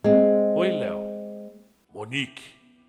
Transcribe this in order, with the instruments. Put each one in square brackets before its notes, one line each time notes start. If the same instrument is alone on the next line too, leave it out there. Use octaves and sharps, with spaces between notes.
[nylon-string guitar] G#3 C4